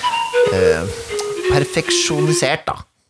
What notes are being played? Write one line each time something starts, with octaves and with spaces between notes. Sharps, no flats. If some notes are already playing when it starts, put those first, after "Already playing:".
B5
A#5
B4
G#4
A#4
G#4
F4
F#4
F4
F4
F#4
F4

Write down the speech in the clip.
uh, perfeksjonisert, da.